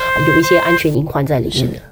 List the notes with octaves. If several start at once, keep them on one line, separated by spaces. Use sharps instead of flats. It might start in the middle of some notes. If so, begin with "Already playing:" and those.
Already playing: C5
C5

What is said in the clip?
有一些安全隐患在里面的。